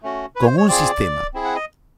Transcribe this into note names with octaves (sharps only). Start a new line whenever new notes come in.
A3 C#4 F#4
B4
C#5
C5
C#5
C4 F4 G#4 D5
C4 E4 G#4
F#5
D#5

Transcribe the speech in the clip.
Con un sistema.